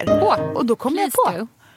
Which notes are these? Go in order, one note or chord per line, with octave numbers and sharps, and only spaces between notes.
D2 D#5
C3 D#3